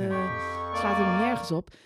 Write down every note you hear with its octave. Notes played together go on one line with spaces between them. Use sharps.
F2 G4 C#6
A#3 D5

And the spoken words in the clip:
eh, Nee. het slaat helemaal nergens op.